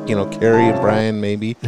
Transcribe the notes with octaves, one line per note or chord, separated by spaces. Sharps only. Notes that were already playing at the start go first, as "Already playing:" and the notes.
Already playing: D#3 G#3 C#4 E4
C3 F3 A#3 C#4 A5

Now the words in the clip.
You know, Carrie and Brian maybe.